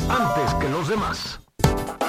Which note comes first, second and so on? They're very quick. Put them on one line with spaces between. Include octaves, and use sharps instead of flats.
D6 F6 F5 B5 D5